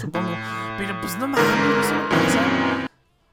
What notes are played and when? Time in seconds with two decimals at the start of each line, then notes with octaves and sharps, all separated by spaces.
0.15 A2
1.37 G1 G#2 D3 E3 A#4
2.11 F#2 A#2 D#3 E3 C4 C#4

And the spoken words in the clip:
Supongo. Pero pues no mames, güey, eso no pasa.